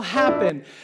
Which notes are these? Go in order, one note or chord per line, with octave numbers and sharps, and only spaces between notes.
D4
E4